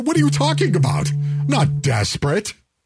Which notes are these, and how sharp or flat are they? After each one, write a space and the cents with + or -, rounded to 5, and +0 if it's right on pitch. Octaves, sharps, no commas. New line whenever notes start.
D3 -30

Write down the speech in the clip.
What are you talking about? Not desperate.